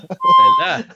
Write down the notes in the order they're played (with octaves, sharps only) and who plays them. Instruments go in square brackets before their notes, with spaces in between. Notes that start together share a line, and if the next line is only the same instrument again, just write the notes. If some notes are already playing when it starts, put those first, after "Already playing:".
[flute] C6